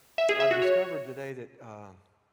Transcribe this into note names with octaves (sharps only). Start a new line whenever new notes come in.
E5
G#4
E5
F#4
C#5